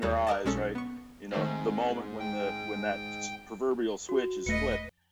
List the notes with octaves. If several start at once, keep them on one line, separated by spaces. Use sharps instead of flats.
D#2 G3 A4 C#5 F#6 A#6
A#4 D5 D#5 A5
B1 G#3 C#4 A4
B3 C#6
G#2 D#3 A3 C4
G5
F#4
D#1 A3 B4 D#5 A#6 C#7